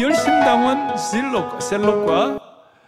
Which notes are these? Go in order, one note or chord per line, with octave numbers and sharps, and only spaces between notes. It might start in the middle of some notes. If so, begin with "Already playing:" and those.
Already playing: E4
E5
B3
F#5
F#4 G#5
B4
B3
C#5
B3
B3
G#3
C#4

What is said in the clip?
열심당원 젤롯, 셀롯과